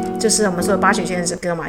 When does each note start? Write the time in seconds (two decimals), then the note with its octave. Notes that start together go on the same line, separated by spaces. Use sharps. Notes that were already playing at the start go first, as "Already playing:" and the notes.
Already playing: A2 F#3 A#3 F#5
0.60 A2 F#3 A#3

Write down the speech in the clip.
就是我们说的八曲仙之歌嘛。